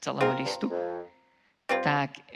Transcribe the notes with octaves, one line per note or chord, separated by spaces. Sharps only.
G#2 C4 F4 A#4
G2
F2
G2 G3 C4 F4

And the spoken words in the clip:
celého listu, tak